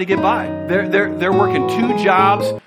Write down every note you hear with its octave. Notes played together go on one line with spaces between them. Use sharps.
E4
F#2 D#4
D#3
F#3
F#2
A2 F#4
E3
F#4
G#3 G#4
A2 G#4
C5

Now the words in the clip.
to get by. They're, they're, they're working two jobs,